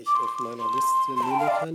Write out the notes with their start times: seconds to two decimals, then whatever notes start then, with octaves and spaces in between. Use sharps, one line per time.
0.07 D6
0.15 C6
0.60 C6
1.16 C6
1.23 A5
1.31 G5
1.39 F5
1.48 D5